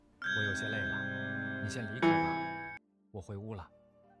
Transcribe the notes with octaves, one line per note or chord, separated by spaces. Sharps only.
G#2 C3 G3 F6 G6 G#6
E3 C#7